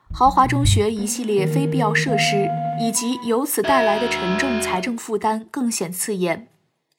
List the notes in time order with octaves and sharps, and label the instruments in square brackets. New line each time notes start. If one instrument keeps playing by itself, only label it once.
[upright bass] D#3
F#3
B2
G2
[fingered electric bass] A#3 B3
[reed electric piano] D#3 E3 [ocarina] A#4
[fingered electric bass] A#3 B3 [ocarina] F5
[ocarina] B5
[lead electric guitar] F#4 E5